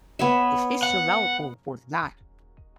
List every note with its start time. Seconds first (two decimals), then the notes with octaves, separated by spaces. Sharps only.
0.19 B3 C#5 E5
0.83 F#5